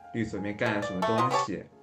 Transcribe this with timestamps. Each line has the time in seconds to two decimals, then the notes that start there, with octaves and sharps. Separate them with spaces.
0.66 B2
0.82 D5
1.02 A3 A4
1.18 F#3 F4 B4 D#5
1.31 B3 G4 C#5 A5